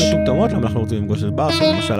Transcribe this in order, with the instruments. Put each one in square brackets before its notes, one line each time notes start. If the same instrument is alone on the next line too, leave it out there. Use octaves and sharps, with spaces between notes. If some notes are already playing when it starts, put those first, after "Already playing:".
Already playing: [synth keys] E2 G#3 [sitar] D#4
[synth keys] C#3
F#2
D#3
[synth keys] F#2 [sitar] E4
[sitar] D#4
E4